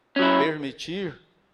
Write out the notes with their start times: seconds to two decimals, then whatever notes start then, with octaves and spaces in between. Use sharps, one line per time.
0.16 C#4
0.19 F#3
0.22 E4